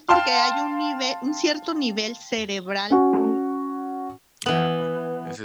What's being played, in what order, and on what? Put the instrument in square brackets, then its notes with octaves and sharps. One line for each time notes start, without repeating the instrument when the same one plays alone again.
[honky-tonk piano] F5 G5 A5 C6 F6
[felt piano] C#4 F#4
[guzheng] E3 B3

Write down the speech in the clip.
porque hay un nivel, un cierto nivel cerebral. Ah. Ese